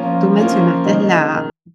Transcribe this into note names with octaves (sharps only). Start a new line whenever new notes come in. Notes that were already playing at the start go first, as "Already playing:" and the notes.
Already playing: F3 A#3 C#4 F4
F3 A#3 C#4 F4
D#3 G#3 D#4
D#3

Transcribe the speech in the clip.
tú mencionaste la